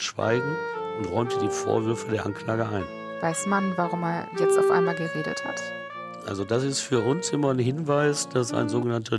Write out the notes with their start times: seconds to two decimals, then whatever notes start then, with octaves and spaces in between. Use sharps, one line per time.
0.21 G2 D3 F3 A#4
0.71 G2 D3 F3 A4
1.24 A#2 F3 G4
1.75 G2 E3 A4
2.27 G2 E3 A#4
2.79 A2 E3 C#5
3.31 G2 D3 F3 C#5
3.82 A2 E3 A4
4.34 A2 E3 G4
4.86 A#2 F3 C#5
5.37 A#2 F3
5.89 A#2 F3 D5
6.40 A2 F3 C#5
6.92 A#2 F3 A#4
7.44 A#2 F3
7.96 A#2 F3 C#4
8.48 G2 E3 D4